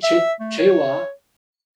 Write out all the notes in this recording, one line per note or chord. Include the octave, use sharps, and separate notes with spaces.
E5
A3
C#5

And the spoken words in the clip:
죄, 죄와